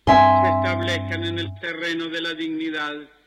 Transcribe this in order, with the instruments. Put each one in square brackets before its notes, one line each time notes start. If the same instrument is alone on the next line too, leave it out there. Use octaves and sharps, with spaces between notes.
[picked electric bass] G2 C4 [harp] E5 C6 [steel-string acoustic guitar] G#5